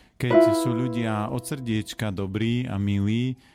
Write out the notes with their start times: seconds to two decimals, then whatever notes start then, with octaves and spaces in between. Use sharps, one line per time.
0.30 E4 F4 B4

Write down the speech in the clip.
keď sú ľudia od srdiečka dobrí a milí,